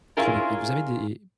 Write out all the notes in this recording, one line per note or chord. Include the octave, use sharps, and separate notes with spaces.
C#4 E4 F4 G#4 A#4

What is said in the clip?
Trop bien. Et vous avez des